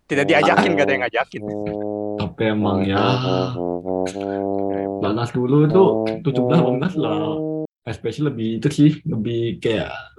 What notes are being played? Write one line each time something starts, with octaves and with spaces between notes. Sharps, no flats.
G2
G#2
F#2
G2
F#2
F2
F#2
G2
A2
B2
D#3